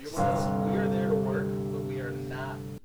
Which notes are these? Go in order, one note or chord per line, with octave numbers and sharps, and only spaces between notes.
G1 D2 C3 B3 F5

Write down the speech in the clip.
You're, we're, we are there to work, but we are not